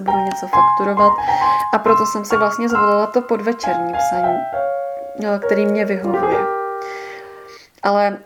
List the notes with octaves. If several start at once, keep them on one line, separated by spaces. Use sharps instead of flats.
G5 A#5
G#5 C6
C6
A#5
G#5
G5 A#5
G#5 C6
C6 E6
C#6 F6
F6
C6 E6
F5 G#5
F5 G#5
F5
E5 G5
C#5 F5
A#4 C#5
F4
G4
G#4
G4 A#4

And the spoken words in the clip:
budu něco fakturovat a proto jsem si vlastně zvolila to podvečerní psaní, který mě vyhovuje. Ale